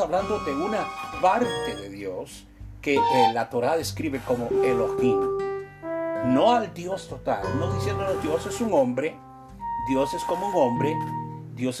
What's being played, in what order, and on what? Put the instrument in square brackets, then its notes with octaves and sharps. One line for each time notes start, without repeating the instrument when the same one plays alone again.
[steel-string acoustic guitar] F#2 G3 C5 [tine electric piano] G4 [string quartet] C#6 D#6
[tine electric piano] G5
[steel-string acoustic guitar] F#5
[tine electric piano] B1 D3 F#5 [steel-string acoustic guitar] F4 C#5 D5 [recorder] A#4 [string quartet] G#6
[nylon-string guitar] A#4 [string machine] G5 A5
[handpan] G4
G4
[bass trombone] E4
[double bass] G1 C3 [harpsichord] F#2 B4 [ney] G4
[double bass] F1
[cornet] C4
A#5
[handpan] A#2 D#3